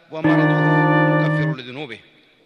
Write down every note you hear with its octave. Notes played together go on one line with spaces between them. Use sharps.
D#3 F3 D4 D#4 D5